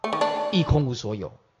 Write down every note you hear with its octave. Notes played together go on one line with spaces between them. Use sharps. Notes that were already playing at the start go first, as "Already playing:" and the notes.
A3
D#3
D4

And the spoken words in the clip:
亦空无所有。